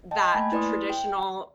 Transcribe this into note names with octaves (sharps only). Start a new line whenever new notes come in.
D#5 G5 A5
A3 A#3 G#5 B5 G#6
E4 B4 D5 C6 D#6
G5